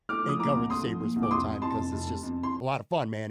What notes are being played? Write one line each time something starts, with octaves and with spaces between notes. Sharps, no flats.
A3 D6 F6
F3 D#6
A#2 A#5 D6
C2
A3 C6 D#6
F3
A#2
C2
D6
F1 C6 D#6
C3
F2 A5 C6
F1
F1
C3
F2
C6